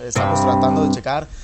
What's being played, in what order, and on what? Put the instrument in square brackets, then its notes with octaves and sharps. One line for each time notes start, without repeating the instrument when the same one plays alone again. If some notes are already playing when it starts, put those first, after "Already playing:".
[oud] G2 C3 C4